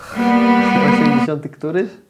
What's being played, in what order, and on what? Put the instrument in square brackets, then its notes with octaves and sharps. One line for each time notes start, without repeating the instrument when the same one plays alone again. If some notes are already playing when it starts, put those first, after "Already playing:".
[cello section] G3 A#3 B3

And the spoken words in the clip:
80 któryś?